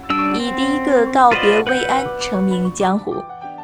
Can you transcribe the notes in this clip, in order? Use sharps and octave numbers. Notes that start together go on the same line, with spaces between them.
G3 D4 E6
C4
F4 B4 C5 D5 D#5
B4 F#5 G6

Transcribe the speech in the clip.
以第一个告别薇安成名于江湖，